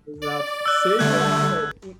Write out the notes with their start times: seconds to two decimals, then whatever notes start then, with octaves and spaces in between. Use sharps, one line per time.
0.22 D5
0.66 E6 F#6
0.99 D3 G3 A3 F#6 G#6